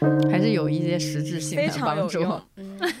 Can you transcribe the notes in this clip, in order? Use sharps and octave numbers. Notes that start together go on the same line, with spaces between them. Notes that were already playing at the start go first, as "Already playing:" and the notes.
D3 D#4 C5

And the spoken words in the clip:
还是有一些实质性的帮助，嗯，